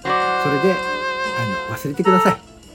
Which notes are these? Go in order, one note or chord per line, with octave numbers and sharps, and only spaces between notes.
F#3 F#4 C5 D5
A4 A#5